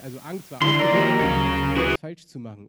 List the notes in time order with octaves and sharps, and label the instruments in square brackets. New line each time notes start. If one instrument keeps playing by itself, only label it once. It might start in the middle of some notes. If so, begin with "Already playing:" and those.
[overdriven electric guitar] D3 [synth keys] E4 [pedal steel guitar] C6
[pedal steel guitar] A#4 [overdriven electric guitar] D5
[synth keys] D#3 F3 F#4 [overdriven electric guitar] A#3 G4
[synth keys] D2 C#3 F#3 [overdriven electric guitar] C#4 F5
[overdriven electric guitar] E4 B4 [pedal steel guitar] F#4 G#4